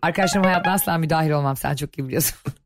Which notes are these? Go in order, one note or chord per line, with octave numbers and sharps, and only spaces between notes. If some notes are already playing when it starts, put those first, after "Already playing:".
F5
G#5
C#5
F5
G#5